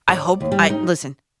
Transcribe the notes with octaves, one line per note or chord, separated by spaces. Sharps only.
D5
D#2
G3
D#4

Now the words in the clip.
I hope I listen.